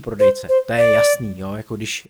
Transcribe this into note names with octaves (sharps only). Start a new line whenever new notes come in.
C5
C5
D5